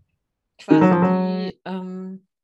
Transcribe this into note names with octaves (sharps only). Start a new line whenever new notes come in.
D#3
F#3
F3
F#3